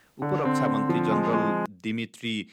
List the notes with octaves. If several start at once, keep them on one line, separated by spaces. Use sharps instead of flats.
D3
C4
C4
F3
G#3
G#3